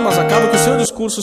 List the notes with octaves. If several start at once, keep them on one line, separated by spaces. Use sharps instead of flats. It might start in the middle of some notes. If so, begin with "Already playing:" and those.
Already playing: A#3 C#4
D#3 F#5
A#3 C#4 D#5
D#3 F#5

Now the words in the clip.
mas acaba que o seu discurso